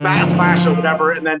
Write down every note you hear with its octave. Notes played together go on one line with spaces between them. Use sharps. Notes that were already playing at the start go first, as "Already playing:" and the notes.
Already playing: D3
G#2 F3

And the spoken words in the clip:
Backlash or whatever, and then